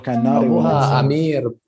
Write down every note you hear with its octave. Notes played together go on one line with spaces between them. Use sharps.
A#3
C#3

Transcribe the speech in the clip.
كان ناري أبوها أمير